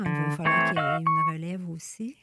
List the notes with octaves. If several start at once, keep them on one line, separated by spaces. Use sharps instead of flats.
D3
E3 A3 C4 C#5 C#6
F#4 D#5 F5 E6 F6
C#6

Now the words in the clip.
Il va falloir qu'il y ait une relève aussi.